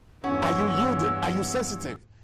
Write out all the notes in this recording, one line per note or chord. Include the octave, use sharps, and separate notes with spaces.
E2 G2 C#4 F#5 E6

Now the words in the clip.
Are you yielding? Are you sensitive?